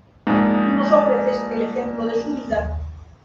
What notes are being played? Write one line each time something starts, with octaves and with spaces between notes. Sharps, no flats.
A#1 G#2